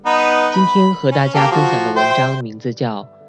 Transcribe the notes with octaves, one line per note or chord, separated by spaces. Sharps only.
B3 D#4 B4
B5
C#4
A#3 G4 A4
F3 F#4
C5 E5 G5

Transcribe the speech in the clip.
今天和大家分享的文章名字叫